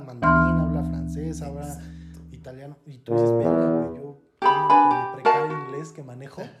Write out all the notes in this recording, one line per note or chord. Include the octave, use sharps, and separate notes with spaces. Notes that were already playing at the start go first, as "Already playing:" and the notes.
D2 E3 B3 C6 F6
A#2
E2
G4 G#4 B5
D4 B4 G#5 B5
G4
F#4 A#4 F5 A5
F#4